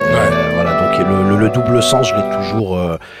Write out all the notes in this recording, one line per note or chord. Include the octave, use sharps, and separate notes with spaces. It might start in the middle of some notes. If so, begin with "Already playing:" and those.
Already playing: B2 A3 C#5
D5
D3 G3 B3 E5
D5
B2 F#3 B3 E5
B2 G3 B3